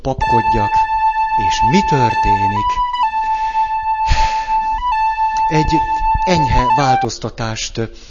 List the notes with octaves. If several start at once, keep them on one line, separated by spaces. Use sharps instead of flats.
A5
A5
B5
B5
A5
B5
A5
B5
A5
G5